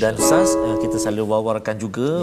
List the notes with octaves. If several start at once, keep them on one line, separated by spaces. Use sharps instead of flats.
E4 G#4 C#5 D#5